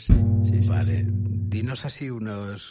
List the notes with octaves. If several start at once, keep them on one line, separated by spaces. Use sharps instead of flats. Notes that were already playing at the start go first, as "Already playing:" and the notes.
G2 A#2